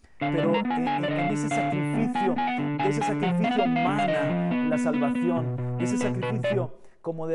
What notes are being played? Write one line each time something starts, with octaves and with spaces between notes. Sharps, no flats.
D3 F5
D5
G#3
A#5
B3
G#5
D3 G#5
D5
D3 D#5
F5
D3
D3 F5
D3
B3
B3 G#5
B3 G#5
F#5
D3
D3 G#5
D3 G#5
F3 F#5
B3 F5
F#5
F5
B3
F5
D3
F5
D3 D#5
F3
B3
B3
B3
B3
B2
B2
B3
B2 B4
B2 B4
B2 D5